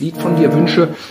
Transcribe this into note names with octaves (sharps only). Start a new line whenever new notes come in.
D3 E3 A#3 D#4